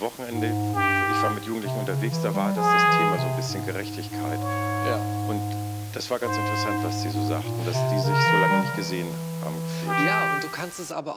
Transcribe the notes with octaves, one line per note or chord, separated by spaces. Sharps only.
G#2
G2 G4
G#2
C3
C#3
E3
G3
F3 G#4
E3
C3
G#2
G#2
G#2
C#5
G#2 C5
G#2
G#2
A#2
C3
C#3 A#4
E3
G3
C#3
E3
G4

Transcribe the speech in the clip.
Wochenende, ich war mit Jugendlichen unterwegs, da war das das Thema so ein bisschen Gerechtigkeit. Ja. Und das war ganz interessant, was Sie so sagten, dass die sich so lange nicht gesehen haben gefühlt. Ja, und du kannst es aber